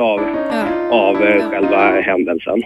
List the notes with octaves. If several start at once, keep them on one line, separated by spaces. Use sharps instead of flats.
D4 E4
C#4 D#4
D4
E4
D#4 F4
D4 E4
D#4 F4
E4 F#4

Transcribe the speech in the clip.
av, ja. av eh, själva händelsen.